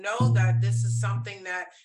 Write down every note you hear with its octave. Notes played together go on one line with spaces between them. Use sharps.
A#2